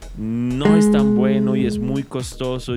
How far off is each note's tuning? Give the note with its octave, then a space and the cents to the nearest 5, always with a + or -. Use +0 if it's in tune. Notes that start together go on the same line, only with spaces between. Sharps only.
G#3 +15